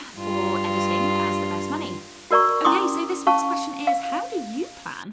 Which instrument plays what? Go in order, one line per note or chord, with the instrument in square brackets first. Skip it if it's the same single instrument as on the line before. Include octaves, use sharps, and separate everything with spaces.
[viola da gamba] G2 F4
[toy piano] F#4 A#4 D5 A#5 C#6
C#4 E4 C6 D6 D#6
C#4 F5 A5 C#6
F5